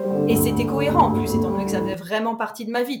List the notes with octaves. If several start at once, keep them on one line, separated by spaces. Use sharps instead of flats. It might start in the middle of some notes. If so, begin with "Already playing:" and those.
Already playing: G3 C5
D3
D2
D2
D3
D2
D2
D2
G3
A2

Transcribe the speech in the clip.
Et c'était cohérent en plus, étant donné que ça faisait vraiment partie de ma vie,